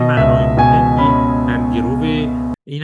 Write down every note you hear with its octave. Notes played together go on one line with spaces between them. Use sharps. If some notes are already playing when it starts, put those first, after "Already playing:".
Already playing: B2 D#5
C#2 E5
B2 G#5
C#4 B5